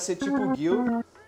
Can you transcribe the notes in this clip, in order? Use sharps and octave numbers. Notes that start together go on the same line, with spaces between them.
C#4
C4
B3
A#3